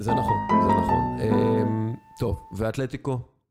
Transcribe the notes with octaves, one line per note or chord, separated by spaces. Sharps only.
G#1 A5
A#5
G#2 F3 A3 C4 B5
A#5
B1 A5
B2 G3 B3